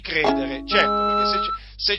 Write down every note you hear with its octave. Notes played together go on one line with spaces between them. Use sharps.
C#4 E4 G#4
G#3 E6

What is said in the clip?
credere, certo, perché se, se